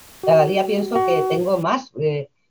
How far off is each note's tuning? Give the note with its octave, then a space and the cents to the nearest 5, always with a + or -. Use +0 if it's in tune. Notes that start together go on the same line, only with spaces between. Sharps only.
F#4 +35
F#4 +25